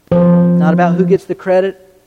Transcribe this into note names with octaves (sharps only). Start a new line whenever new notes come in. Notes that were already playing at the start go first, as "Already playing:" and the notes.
F3 C5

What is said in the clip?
It's not about who gets the credit.